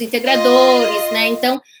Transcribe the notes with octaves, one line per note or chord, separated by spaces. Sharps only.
F4 D#5 C6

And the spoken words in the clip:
integradores, né, então